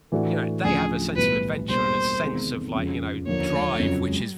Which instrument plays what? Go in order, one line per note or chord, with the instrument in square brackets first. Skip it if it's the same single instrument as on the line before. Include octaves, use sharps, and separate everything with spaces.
[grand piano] A2 E3 A3 D4 F#4
[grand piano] D2 C#3 F3 [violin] G#4
[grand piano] B1 A2 E3 G3 [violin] B4
[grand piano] E2 B2 G3 A#3 D4 [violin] C5
[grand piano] E1 E2 C3 D#3 G#3
F2 C#3 F3 G#3 C#4
[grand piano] D#2 D3 F3 A#3 [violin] C#5
[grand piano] F2 C#3 F#3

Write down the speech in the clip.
you know they have a sense of adventure and a sense of like you know drive, mm-hmm, which is mm-hmm.